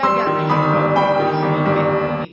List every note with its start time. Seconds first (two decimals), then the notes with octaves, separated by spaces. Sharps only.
0.03 G3 C6 E6
0.27 D#3
0.50 G1 B5 D#6
0.73 G2
0.96 G3 G5 B5
1.20 D#3
1.43 G1
1.66 G2
1.89 D#2